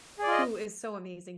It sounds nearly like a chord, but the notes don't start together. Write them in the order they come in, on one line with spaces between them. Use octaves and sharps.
G#4 D5 F4 D#5